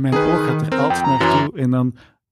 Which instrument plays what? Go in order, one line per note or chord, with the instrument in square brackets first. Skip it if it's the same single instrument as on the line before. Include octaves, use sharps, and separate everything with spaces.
[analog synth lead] D#3 [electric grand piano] G#4 B4
[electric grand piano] C4 [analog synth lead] A#4
[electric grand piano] F2 [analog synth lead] G5
[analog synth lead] A#5
[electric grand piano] F#2 E3 F#3